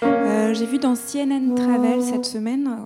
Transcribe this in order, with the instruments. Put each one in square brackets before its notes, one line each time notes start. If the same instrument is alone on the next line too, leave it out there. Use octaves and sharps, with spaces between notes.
[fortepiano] A#3 C#4
[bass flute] B3